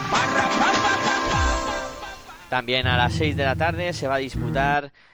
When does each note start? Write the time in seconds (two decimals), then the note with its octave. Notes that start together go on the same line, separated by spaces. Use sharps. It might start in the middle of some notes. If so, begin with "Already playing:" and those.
0.13 A#3 C4 D4 E4 D5 C6
2.83 F2 A2 D#3 E3
4.33 A#1 A#2 D3 D#3